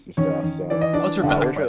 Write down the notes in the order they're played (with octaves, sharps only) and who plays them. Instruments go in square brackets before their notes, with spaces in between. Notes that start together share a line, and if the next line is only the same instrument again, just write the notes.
[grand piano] D#3 C#4 C#5
D#3
E3 D5
D#5
E3 D4 D5
D3